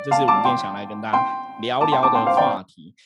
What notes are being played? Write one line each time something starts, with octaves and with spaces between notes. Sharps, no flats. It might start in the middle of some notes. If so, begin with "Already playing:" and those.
Already playing: D5
F5 A5
A5 D6
G5 C6
G5 C6
A5 D6
G5 C6
A5 D6
G5 C6
C5 F5
D5 G5